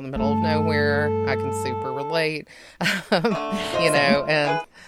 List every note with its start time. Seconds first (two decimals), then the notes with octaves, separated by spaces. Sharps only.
0.15 G2 A3 A4
3.31 D3 A3
3.73 F4 C5 D#5
4.45 E4 G#4 B4